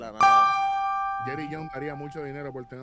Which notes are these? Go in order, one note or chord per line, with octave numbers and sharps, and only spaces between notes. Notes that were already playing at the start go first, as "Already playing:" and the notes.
G5 D6